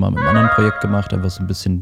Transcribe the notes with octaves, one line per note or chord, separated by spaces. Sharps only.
B4
C#5
D#5
F5